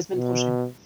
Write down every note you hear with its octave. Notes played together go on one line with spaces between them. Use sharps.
B2